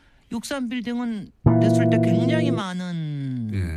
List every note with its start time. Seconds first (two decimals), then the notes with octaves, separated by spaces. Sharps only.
1.46 A#2 E3